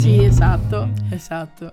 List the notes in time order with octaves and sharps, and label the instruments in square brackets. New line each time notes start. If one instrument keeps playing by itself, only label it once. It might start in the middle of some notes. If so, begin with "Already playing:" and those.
Already playing: [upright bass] A#2
C#3
B2
A#2
G#2